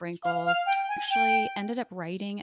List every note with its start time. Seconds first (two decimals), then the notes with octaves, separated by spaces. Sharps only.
0.23 F5
0.45 F5
0.66 G5
0.88 G#5
1.10 G5